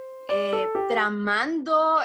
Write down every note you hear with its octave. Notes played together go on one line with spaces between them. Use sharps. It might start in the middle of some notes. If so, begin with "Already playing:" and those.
Already playing: C5
D5
A4
G4